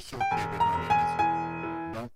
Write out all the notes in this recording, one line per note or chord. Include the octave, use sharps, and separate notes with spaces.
G5
E1 G#5
A#5
E1
G#5
E3 G#5
E3